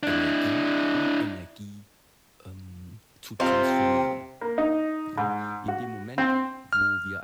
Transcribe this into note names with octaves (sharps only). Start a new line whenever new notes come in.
D4 E4
C3 C4 F4
A#3
D#4
G#2
F#4
C4
F6